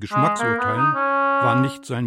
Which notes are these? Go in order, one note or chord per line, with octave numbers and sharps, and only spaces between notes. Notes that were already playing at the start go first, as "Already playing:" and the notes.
G#3
A#3
B3
D#4
C#4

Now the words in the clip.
Geschmacksurteilen war nicht sein